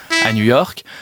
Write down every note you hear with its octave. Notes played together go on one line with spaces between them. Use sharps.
E4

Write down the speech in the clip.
à New York.